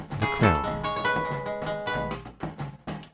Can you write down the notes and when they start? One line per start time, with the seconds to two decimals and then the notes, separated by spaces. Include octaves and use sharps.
0.22 C#3 G#4
0.42 C#3 A4
0.64 G#3
0.83 G#3 C#5
0.96 C#5
1.04 C#3 B4
1.25 G#3
1.46 G#3
1.66 G#3
1.86 B2 B4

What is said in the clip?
the crown.